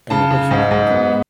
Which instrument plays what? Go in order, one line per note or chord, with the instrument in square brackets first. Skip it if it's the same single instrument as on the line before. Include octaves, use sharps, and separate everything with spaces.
[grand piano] C#3 A5
C#3
G#2
G#2
B3